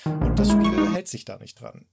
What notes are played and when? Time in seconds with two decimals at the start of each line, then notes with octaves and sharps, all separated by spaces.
0.06 D#3
0.22 A#1
0.38 G#3
0.50 E4
0.64 C#6
0.78 D#4